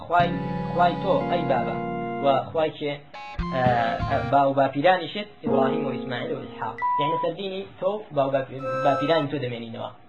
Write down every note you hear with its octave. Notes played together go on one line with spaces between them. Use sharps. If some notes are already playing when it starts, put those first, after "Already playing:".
G#1 C#3 F3 G3 C#4 B4 A6
A#3 F4 F5
D5 G#5
A#2 F3 C6
G#3 C5 D#5
C4
D#2 A2 C#4 F5 C6
C#2 A#3 G5
A#3 C4 G#4
B5 B6
C5 E6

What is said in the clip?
خوای تۆ ئەی بابا. و خوای چێ باو باپیرانیشت ئیبراهیم و ئیسماعیل و ئسحاق یعنی سەردینی تۆ باپیرانی تۆ دەمێنینەوە.